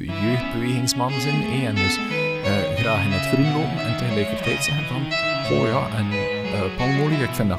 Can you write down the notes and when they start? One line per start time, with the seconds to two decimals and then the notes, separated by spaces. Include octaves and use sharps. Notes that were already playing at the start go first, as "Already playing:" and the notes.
0.09 E3 E4
0.21 E3
0.32 B3
0.42 C#4
1.09 C#4 G#4
1.21 B3
1.32 A3
1.43 A3
1.54 B3
1.66 C#4
1.76 B3 A4
1.88 B3
1.98 G#3
2.10 D#3 B4
2.44 C#5
2.77 C#3 D#5
2.94 C#3
3.11 E5
3.40 A2
3.44 B2 F#5
3.61 C#3
3.77 D#3 E5
3.89 D#3
3.99 F#3
4.10 G#3 C#5
4.28 A3
4.44 C#3 D#5
4.77 E3
4.94 D#3
5.11 E5
5.23 D#3
5.33 C#3
5.44 A2 C#5
5.61 A2
5.70 G#2
5.79 F#2
5.88 G#2
6.11 B4
6.44 F#3 G#4
6.62 F#3
6.78 F#3 F#4
6.95 G#3
7.11 E3 E4
7.29 B2